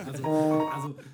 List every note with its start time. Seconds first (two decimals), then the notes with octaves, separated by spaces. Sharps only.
0.24 D#3 A#5
0.51 C#6
0.60 A#5
0.68 C#6